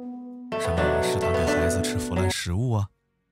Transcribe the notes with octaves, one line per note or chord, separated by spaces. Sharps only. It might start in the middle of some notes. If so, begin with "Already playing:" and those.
Already playing: B3
A3
B3
B2 F#3 A3 D4
A3
B3
A3 D4
F#3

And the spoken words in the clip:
什么食堂给孩子吃腐烂食物啊？